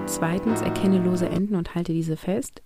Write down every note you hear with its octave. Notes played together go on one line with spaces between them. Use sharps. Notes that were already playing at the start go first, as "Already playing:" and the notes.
Already playing: G2 E3 G3 B3 D4
A2 F3 A#3 D#4 F#4
F3 A3 D4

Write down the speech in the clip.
Zweitens, erkenne lose Enden und halte diese fest.